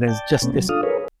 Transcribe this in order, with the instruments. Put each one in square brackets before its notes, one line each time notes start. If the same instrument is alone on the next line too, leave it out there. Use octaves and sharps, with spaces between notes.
[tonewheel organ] D5 G5 A5
B2 A3 B3 C#4
F#3
D4 F4 A4 F5 D#6
G#4 A#4 B4 C#5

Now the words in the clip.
There's just this